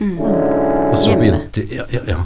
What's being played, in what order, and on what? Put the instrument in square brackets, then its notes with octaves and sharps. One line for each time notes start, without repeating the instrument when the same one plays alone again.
[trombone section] D3 F#3 G#3 C#4 D#4 E4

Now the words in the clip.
Mm. Og så Hjemme. begynte, ja, ja, ja.